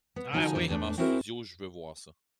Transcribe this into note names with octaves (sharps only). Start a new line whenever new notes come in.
B3
D3 F3 D#4 F#4 G#5 A#5
E2 G#2 D4 E4 A#4 C5
E2 G#3 A3 D4
C4 E4 F#4 G#4 A#4 C5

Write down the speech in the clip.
Ah oui. Vraiment en studio, je veux voir ça.